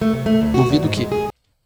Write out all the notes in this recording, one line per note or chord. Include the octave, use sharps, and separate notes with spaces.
A3
C3
A3
D2
F#4
E2
G#2
G#3
G#4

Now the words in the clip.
Envolvido que